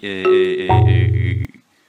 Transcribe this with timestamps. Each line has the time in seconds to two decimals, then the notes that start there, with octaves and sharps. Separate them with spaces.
0.25 F#4
0.69 F#2 A#2